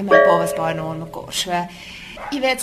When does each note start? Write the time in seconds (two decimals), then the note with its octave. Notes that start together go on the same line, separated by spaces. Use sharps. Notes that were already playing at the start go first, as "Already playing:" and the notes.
0.11 G#4 C#5 D5 E5 F5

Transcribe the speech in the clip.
en my pa was baie aan mekaar. So jy weet